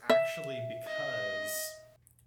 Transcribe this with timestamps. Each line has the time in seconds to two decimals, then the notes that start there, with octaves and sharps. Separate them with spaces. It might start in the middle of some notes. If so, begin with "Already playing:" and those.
0.10 E5
0.88 D#5